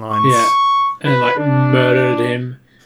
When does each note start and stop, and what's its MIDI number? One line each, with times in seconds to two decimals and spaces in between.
0.11 0.91 85
1.06 1.36 71
1.37 2.33 62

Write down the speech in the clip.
lines. Yeah. and like murdered him.